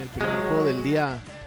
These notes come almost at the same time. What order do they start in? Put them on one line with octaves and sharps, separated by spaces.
G#3 F3 F#3